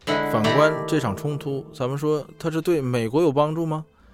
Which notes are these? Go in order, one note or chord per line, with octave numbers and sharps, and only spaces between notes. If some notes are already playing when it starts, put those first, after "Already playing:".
D3 G#3 E4 F#5
D#3 A3 E4 G4 D5 A#5